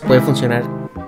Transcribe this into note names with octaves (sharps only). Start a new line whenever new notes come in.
C3 D#3 G#3 E4